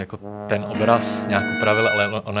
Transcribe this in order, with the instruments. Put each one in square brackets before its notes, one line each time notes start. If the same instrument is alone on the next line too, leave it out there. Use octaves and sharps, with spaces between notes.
[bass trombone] G#2
[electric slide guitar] A#3 D#4 E4
[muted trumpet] F#5